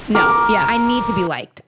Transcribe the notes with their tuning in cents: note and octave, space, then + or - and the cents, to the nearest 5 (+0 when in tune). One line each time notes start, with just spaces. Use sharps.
A#4 +10 D6 +0